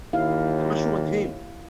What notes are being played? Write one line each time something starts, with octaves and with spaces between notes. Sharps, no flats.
D#2 E4 F5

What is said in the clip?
זה משהו מדהים.